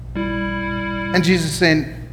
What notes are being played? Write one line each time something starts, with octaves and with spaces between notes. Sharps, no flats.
G3 E4